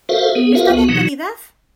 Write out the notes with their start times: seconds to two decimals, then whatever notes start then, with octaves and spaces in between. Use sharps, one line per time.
0.09 F#4 A4 A#4 C5 E5 F5
0.35 B3 G#4
0.55 F4 F#4 A#4 B4 E5 F5
0.70 C#2 B3 F#4
0.89 B2 E3 F#3 D#4 F#4